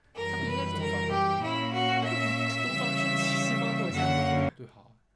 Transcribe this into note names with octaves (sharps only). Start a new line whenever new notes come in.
F#2 E3 G3 A#4
B4
A#4
G4
A#2 A#3 C#4 E4
F#4
E5
C#3 E3 G3
F#2 D3 A#3 C#4 F#5